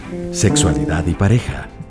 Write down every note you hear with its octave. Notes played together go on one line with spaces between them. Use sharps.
F3
D3 D#3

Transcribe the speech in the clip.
sexualidad y pareja